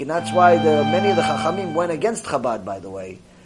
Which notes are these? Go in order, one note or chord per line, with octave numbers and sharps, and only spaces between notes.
A2 G5